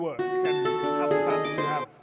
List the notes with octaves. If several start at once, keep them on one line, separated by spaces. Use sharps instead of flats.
F#4
A5
A4
D4
G#4
D#5
D6
C5